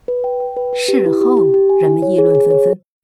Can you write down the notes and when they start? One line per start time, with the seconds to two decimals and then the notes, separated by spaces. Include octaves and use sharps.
0.08 B4
0.24 G5
0.40 G5
0.57 B4
0.73 B4
0.88 G4
1.06 E4
1.21 G4
1.37 G4
1.54 G4
1.69 G#5
1.86 E4
2.02 C#5
2.18 G#4
2.35 G#4
2.51 C#5